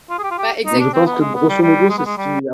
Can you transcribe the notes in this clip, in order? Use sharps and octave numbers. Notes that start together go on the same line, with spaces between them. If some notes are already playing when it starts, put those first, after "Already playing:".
F4
G#4
G4
F4
G4
D#4
D4
C4
B3
G#3
B3
G3
G3
G#3
B3
G#3
G3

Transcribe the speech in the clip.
Bah, Donc, je pense que grosso modo, c'est ce qui.